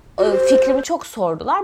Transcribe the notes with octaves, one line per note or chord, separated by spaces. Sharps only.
F#4
G4
C5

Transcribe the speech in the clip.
E, fikrimi çok sordular.